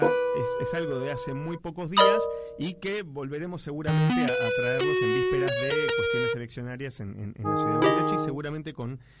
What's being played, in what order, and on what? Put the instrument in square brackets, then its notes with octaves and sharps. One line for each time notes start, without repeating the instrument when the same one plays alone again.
[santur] B4 B5 D6
[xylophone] A#4 D5 D#5 B5 D#6
[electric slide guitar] D#3
B3
B4
F#4
C#5
A#4
A#4
[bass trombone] D#3 [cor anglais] G#4
[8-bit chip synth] E4 G4 D#5 [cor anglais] G#4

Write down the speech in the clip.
es, es algo de hace muy pocos días y que volveremos seguramente a, a traerlos en vísperas de cuestiones eleccionarias en, la ciudad de Bariloche y seguramente con